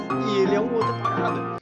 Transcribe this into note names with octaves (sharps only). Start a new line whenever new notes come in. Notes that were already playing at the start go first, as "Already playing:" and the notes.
Already playing: C3 F3 G#3 C6
C3 D#6
F3 G#3
A#2 C6
D6
F3 A#3
D#6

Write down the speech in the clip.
e ele é um outra parada.